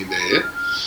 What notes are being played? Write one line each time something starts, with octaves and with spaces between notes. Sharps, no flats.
G#5
B5
D#6
F6
F6